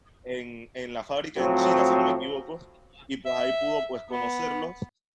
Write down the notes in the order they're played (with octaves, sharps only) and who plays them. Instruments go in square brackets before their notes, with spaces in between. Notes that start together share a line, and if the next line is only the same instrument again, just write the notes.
[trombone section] A2 F3 F#3 C4
[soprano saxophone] E5
B3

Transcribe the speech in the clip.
en, en la fábrica en China, si no me equivoco, y pues ahí pudo pues conocerlos